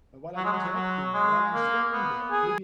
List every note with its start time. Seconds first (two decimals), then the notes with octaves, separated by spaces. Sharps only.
0.37 F#3
0.45 G#3
0.53 F#3
0.76 F#3
1.14 G#3
1.54 A#3
1.93 B3
2.31 G#4